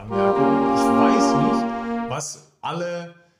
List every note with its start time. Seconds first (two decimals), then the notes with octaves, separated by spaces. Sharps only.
0.10 G3 F4 G4 A#4
0.36 A#3 C#4